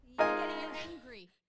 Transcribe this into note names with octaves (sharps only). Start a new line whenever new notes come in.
G#3 D#4 F4 A#4 D#5 G#5